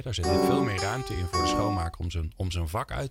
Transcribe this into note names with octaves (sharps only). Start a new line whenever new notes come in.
F#2 D3 G3 F#4
G4
A#2 F#3 B3 D4 F#4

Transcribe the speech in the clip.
Daar zit veel meer ruimte in voor de schoonmaker om zijn, om zijn vak uit